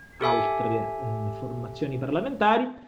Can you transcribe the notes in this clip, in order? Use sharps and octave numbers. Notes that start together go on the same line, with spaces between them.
G4 A4 E5 G#5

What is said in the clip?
altre eh, formazioni parlamentari,